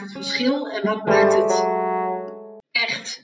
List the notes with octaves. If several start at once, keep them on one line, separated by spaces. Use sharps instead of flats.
C#4
G2 G#3 A3 G4
F#3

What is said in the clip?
het verschil en wat maakt het echt